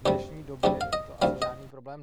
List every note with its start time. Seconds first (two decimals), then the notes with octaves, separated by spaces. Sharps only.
0.06 D2 C3 G3 G4
0.63 D2 C3 G3 G4
0.81 F5
0.93 D#5
1.22 D2 C3 G3 F5
1.42 D#5